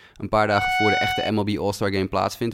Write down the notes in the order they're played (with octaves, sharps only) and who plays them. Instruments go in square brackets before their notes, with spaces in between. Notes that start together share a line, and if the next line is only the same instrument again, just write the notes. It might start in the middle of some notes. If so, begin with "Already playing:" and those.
[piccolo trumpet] F#5